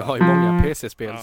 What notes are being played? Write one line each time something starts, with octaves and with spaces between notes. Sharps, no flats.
F3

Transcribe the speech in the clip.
jag har ju många PC-spel Ja.